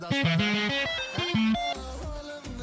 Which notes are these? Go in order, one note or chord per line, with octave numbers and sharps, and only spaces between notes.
C#4
E3
G#3
G#3
C#4
E5
C5
F4
A3
F5